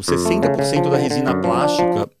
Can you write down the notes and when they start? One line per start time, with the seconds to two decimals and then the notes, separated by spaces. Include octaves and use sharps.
0.08 F2
0.26 A3
0.43 C#3
0.59 C#3
0.76 F3
0.93 D3
1.10 D3
1.28 F#2
1.44 F3
1.61 D4
1.79 F3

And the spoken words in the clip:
60% da resina plástica